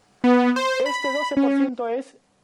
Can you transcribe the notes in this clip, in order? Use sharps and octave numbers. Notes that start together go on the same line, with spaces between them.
B3
C5
B5
C#4